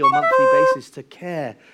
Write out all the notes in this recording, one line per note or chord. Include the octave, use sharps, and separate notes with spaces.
C#6
F#5
E5
C5